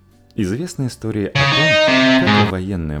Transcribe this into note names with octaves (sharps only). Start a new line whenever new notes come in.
C#3
D#4
C3
G#2